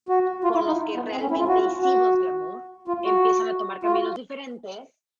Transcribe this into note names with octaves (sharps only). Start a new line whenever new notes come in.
F#4
F4
E4
D#4
B3
C4
C#4
E4
F4
F#4
F#4
F4
F#4
F4
F#4